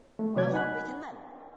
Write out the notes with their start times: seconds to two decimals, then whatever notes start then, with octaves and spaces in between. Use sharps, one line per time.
0.19 A3
0.36 C3 F#3 B4 C#5 D5 G#6
0.53 D#4 F#5 G#5 B5 F#6